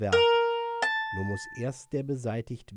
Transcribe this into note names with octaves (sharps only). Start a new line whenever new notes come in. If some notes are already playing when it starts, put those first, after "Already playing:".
A#4
A5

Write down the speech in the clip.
Werk, nur muss erst der beseitigt